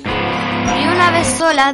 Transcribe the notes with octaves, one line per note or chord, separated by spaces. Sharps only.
G#2 F3 B3
G#2 F3 B3